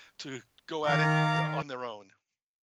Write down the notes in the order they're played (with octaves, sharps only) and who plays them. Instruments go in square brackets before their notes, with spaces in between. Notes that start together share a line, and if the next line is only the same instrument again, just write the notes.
[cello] D#3 [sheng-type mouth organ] F5 A#5 D6